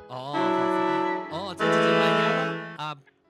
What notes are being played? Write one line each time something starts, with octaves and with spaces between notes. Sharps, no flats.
F#3 D4 E4
E3 G#3 A3